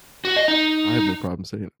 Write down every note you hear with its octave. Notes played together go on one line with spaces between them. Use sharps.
F#4
D#5
D#4